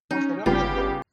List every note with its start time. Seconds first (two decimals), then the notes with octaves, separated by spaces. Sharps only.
0.11 C#4 D#4
0.46 G1 C#3 G3 B3 F4 G4